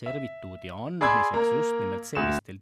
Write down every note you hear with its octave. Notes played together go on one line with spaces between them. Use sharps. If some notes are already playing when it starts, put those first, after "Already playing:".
E5
G#4 D5 B5 C6 E6 G#6
A#3 A#4
D2 E7